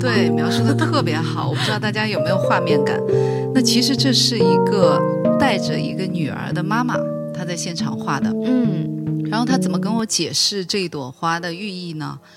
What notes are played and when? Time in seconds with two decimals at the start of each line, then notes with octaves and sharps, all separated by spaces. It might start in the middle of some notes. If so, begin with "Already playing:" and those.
Already playing: A#2 G3
0.16 A#3 G4
0.58 A#2
1.00 D#3
1.43 C3
1.85 A3
2.17 D#5
2.28 C3 D5
2.44 C5
2.57 A#4
2.70 G3 A4
3.09 G4
3.13 C3 A4
3.56 A#3
3.98 C3
4.40 F#3 A#4
4.83 D#3 C5
5.25 A#3 D#5
5.67 D#3
6.09 G3
6.52 D#3
6.94 A#3 D5
7.37 D#3
7.80 A3
8.22 A3
8.64 D#3
9.07 D#3
9.49 F#3